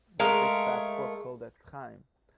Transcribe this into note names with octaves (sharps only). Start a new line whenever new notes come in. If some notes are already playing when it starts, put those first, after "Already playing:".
G#3 A3 A#4 F5